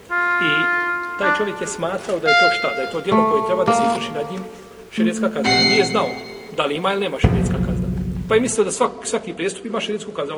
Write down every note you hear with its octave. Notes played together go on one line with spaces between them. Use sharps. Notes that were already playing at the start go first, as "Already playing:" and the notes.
F4
D4
F5
A3
A#3
A3
A#1 C3 F#5 C7
F#1 B1 A#2 F3